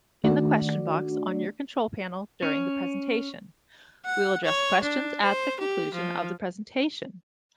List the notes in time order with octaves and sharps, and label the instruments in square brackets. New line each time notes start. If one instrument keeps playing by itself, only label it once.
[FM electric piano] D#3 A3 D4 F#4 D5
[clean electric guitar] C#4
[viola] F#5
C#5
D4
C5
G4
F3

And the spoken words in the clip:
in the question box on your control panel during the presentation. We will address questions at the conclusion of the presentation.